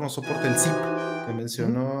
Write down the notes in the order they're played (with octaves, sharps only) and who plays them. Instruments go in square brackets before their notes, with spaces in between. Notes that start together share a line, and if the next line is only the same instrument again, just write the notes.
[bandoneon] E3 [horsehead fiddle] D#4 F#4 [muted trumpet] G#5
[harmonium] G4 C5
[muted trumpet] G5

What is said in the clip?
no soporta el zip que mencionó